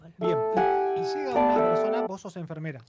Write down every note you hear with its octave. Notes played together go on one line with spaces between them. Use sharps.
A3 A4
G4 F#5 G#5
B3 D5 A5
A4 E5